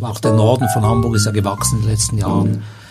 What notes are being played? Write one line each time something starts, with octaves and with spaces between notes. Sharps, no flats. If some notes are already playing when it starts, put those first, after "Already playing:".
D#4 A4 C#5
E5 F#5 G5
G#1 D#2 G4 C#6
G#2 F6
B1 C6
E3 F#3 A3 A#3 D4